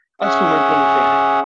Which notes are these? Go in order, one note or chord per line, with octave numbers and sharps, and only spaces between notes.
C#4 G#4 E5 F#5